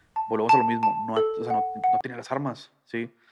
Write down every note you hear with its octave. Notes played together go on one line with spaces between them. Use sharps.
A5
A5
A5
A4
F#5
F#5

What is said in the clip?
volvemos a lo mismo, no, o sea, no, no tenía las armas, ¿sí?